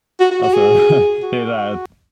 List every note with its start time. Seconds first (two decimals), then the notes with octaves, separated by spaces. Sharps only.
0.20 F#4
0.31 F#4
0.43 F#4
0.54 G#4
1.23 F#4